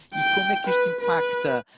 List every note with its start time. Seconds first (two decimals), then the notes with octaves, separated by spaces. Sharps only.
0.15 G5
0.67 B4
1.01 B4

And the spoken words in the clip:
e como é que isto impacta